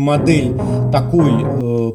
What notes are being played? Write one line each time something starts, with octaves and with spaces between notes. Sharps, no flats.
C#2 F#2 A2 C3
B1 G#3
A2 D3 F#3 C#4 A#4 C5
C#3 B3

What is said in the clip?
модель такой э,